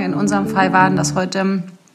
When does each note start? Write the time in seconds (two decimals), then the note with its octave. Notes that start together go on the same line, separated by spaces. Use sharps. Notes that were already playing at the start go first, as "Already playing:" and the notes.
Already playing: C#4
0.09 D3
0.26 D2
0.44 A3
0.61 C#4
0.78 D3
0.95 D2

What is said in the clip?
In unserem Fall waren das heute